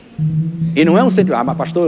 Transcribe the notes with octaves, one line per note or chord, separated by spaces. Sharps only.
D#3
D#3
E3
E3
F#3
E3